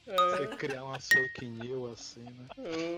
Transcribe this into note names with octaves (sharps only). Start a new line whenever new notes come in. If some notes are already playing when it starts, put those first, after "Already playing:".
D#6
A#6